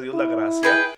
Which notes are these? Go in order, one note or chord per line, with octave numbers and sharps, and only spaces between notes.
E4
G#4 B4 G5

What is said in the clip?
Dios la gracia